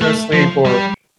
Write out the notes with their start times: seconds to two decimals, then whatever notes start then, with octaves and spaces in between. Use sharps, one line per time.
0.02 A3
0.33 F3
0.66 G3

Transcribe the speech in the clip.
are asleep, or